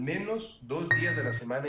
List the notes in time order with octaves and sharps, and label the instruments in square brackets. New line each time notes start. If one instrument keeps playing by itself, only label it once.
[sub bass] A#2 [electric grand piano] A#6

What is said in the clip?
menos dos días de la semana